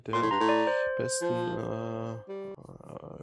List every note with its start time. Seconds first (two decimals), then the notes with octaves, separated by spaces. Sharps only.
0.13 A#2 C6
0.22 A2
0.31 G2 A#5
0.40 A2
0.49 D5
0.67 C5
1.21 F3
2.29 G3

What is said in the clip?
der besten äh, äh